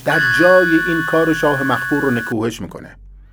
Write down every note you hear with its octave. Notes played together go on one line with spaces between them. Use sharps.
C#6 F#6 G#6 A6 F#7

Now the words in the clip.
در جای این کار شاه مخفور رو نکوهش می‌کنه.